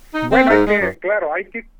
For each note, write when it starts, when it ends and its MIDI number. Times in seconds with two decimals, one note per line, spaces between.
0.13 0.25 63
0.32 0.49 60
0.49 0.62 44
0.66 0.78 56
0.79 0.88 42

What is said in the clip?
¿no? Bueno, hay que, claro, hay que,